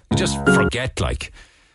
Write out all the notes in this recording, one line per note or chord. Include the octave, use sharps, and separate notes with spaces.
C#2
C#3 F#3 F6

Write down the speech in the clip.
You just forget, like.